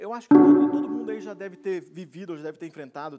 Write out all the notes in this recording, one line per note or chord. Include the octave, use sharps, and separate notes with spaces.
D4 F#4